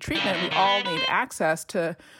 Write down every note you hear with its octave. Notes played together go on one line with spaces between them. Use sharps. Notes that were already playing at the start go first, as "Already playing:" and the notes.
C#3 G3
E2
D#3
B3
B4
C5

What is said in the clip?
treatment, we all need access to